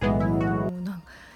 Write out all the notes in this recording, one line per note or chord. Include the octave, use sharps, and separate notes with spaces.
B1 A2 E3 G#3 B3 G#4
E4
F#4